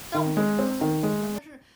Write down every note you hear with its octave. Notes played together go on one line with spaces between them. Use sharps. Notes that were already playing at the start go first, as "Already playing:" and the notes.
D#3
G#3
C4
D#3
G#3